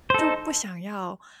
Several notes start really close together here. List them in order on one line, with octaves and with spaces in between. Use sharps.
C5 A4 D#4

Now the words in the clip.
就不想要